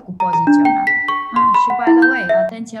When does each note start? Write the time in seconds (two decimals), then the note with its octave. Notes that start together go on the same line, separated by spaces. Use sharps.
0.20 A#5
0.33 A#5
0.47 D4
0.65 G5
0.87 B6
1.08 C#6
1.36 C6
1.54 B5
1.70 F#5
1.87 E4
2.02 G6
2.29 E5